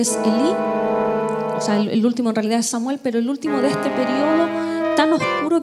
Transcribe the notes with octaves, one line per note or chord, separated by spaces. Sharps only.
D#3 G#3 A3 A4 B4
C3 D#3 G3 G#3 D4
E4
D#5
G3 F4 B4 C5 D5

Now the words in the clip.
es Elí, o sea, el, el, último en realidad es Samuel, pero el último de este periodo tan oscuro